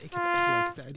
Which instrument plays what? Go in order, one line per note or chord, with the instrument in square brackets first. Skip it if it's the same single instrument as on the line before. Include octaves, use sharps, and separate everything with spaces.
[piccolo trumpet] F4